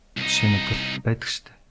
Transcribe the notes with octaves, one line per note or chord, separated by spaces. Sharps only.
C2 D#4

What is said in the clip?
жишээнүүд бол байдаг шүү дээ.